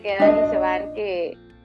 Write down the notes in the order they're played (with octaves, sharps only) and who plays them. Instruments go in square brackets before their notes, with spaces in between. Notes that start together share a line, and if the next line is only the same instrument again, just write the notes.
[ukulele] D4 D#5